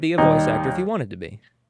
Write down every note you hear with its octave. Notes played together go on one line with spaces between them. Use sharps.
D#2 D#3 G3 D#4